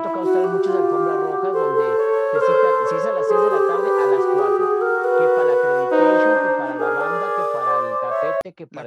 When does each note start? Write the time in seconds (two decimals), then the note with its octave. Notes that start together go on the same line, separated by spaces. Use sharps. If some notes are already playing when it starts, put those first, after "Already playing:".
Already playing: E4
0.23 F#4
0.44 G4
0.67 F4
1.09 F#4
1.54 A4 C5
1.75 A4
1.98 C#5
2.35 A#4
2.41 A4 C5
2.85 C#5
3.28 G#4 C5
3.51 G4
3.72 B4
4.16 F#4 G4
4.39 G#4
4.60 F#4 G#4
4.81 A#4
5.04 B4
5.91 D#4 C5
6.35 D4
6.79 G#4 A#4
7.01 D5
7.66 C5
8.10 C#5 E5